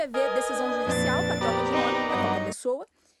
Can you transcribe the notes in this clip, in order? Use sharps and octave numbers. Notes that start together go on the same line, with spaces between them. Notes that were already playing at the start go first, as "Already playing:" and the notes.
A#4 B4 D#5 G#5
D4 B4
F2 A#2 D4 A6
B3 G4 A#4 C5 D5
C4 D#4
G2 F#3 D#4 D#5 F#5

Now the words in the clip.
haver decisão judicial para troca de nome para qualquer pessoa.